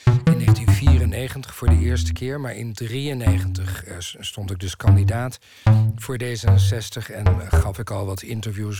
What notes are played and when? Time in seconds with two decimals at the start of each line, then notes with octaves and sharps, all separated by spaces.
0.07 B2
0.27 E3
0.48 A2
0.68 G2
0.87 E2
1.67 E2
3.26 F#2
4.87 G2
5.66 A2
6.47 G2
7.26 F#2
7.53 E2